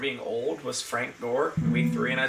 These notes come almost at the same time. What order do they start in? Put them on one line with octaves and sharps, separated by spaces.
E3 B3 A#3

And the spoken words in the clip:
being old was Frank Gore in week three, and I